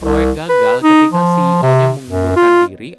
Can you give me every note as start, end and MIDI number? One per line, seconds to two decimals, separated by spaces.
0.01 0.31 36
0.49 0.75 71
0.82 1.06 63
1.11 1.61 53
1.62 1.91 48
2.09 2.35 42
2.36 2.63 65